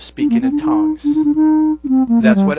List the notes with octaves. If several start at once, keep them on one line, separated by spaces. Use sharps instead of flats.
D4
A#3
C4
D4
D#4
D4
D#4
D4
D#4
D4
C4
A#3
A3
G3